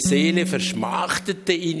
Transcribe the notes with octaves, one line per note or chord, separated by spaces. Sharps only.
F#3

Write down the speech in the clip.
Seele verschmachtete in